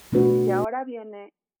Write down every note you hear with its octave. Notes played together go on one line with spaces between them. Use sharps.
B2 A3 D4 F#4 B4